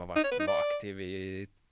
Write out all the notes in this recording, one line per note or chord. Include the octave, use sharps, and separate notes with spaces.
D#4
C#5
B4
D#4
D5